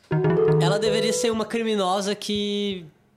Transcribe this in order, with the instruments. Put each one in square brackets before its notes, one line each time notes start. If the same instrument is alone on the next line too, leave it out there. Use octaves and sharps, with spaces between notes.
[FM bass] D#3 [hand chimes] F#4
[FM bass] D#3 [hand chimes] G#4
[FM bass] E3
[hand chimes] A4
[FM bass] D#3
[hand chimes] B4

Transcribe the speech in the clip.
Ela deveria ser uma criminosa que